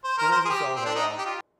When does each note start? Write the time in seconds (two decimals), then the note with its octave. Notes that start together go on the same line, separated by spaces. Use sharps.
0.04 C5
0.18 A#4
0.32 C5
0.46 G#4
0.50 G4
0.76 C4
0.86 D4
0.96 D#4
1.19 G4
1.26 F4